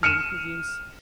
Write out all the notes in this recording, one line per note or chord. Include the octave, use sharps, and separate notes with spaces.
F6 C#7 D#7 E7